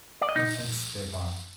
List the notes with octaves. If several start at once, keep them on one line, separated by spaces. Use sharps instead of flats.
D5
D#5
D#4